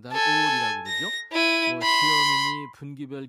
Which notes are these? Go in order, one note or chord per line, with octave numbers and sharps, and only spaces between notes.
A4 G#5
A#6
E4 D#7
B5 C6